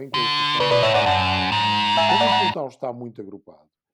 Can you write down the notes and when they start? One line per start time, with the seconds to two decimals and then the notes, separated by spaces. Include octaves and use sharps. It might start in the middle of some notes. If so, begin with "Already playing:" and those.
0.14 D3
0.60 C#3 B4 D5
0.71 B2 B4 D5
0.83 A2 C#5 E5
0.94 G#2 D5 F#5
1.06 F#2 F#5 A5
1.52 G#2
1.97 E5 G#5
2.09 F#5 A5
2.20 D5 F#5
2.27 B5
2.32 F#5 A5